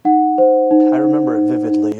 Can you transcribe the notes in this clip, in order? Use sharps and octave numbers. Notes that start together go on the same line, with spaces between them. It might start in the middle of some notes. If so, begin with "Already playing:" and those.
D#4 F#5
C5
D#4
D#4
D#4
D#4